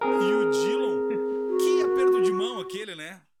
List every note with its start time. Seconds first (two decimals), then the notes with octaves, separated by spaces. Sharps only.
0.01 C4 G#4 A#4
1.49 F#4